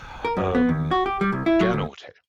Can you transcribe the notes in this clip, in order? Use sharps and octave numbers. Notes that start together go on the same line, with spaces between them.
A#4
F#2
B3
D#2
F#4
G4
G3
C2
E4
F#3
D2